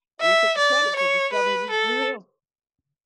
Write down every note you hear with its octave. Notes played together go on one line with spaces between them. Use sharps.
E5
D5
C#5
B4
A4